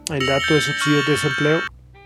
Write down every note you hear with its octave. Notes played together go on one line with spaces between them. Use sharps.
E6 A#6 C#7 F7 F#7
G6 A6 C#7 G7
C#6 F6 G6 F#7
A6 E7 F7
G6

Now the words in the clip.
el dato de subsidios de desempleo